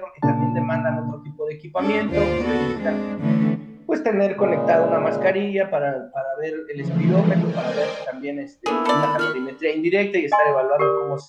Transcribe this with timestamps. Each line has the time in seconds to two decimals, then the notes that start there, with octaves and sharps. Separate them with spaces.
0.22 A#2 C#3 A#3 D4 A5
1.78 C#4 D4 A4
2.10 D#2 D3 F4 C5 D5
2.42 B3 F#4 A4
2.79 G#3 C4 D4
3.21 D3 E3 A3 B3 C#4
4.35 A#2 C#3 G#3
6.74 C#3 E3 F3 G#3 A3
7.42 A#4 C5 D5 D#5 G5 G#5
8.66 A#3 B3 D4 E4 G#4
8.85 A4 D5 B5
9.03 A3
9.19 D#3 B5 C#6 F6
10.32 D#5 G#5 C6
10.79 G4 A#4 D5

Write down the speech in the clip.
porque también demandan otro tipo de equipamiento, pues se necesitan pues tener conectada una mascarilla para, para, ver el espirómetro, para ver también este, una calorimetría indirecta y estar evaluando cómo se